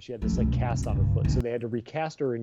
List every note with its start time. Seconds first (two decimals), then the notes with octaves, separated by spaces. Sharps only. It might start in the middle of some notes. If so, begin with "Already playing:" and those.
0.22 F3 A3
0.36 C#2 B2
0.56 G2
0.70 C3
0.88 G2 D3
1.25 B1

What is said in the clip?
She had this like cast on her foot, so they had to recast her in